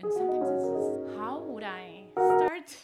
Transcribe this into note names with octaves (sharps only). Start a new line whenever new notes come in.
G#4
F#4
D#4
C#4 F#4
A#4
D#4 G#4
F#4 A#4
A#4